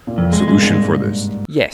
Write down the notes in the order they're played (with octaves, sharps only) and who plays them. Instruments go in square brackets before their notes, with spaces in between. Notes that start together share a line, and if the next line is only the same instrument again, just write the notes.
[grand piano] A#2
[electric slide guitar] F2 [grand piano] C3
[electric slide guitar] G#3
[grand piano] A#2 [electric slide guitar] G#3
[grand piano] G2
[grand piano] G#2 [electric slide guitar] G#3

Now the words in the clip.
solution for this. Yes.